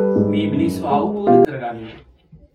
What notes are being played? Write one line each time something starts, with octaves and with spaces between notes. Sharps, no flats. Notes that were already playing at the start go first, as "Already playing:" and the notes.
Already playing: G3 A4 B4
G#2
F#2
G#3
B2 F4 G4